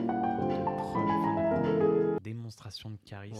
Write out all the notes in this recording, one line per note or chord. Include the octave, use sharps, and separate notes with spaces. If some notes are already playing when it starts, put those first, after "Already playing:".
Already playing: A#2 G3 A#3 C#4 E4
F#5
G5
D3 G3 C4 F4
A5
E3 G#3 C#4 B5
G#5
A#5
E5
C#3 E3 G#3 B3 A#4
A4
G#4